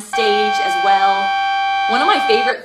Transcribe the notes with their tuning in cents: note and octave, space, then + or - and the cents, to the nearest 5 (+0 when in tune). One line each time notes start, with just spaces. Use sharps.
G5 +0 C#6 +30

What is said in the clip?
stage as well. One of my favorite